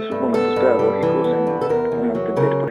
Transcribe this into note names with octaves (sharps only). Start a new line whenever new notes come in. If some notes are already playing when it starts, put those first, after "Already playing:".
Already playing: A3
G2
B3 A4
G2
G3
E3
B3
G2
A4
E2 A#4
E2
F#3
C#3 A#4